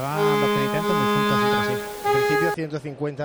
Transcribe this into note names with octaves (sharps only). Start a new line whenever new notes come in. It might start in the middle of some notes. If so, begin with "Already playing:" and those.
G#3
G#3
G#4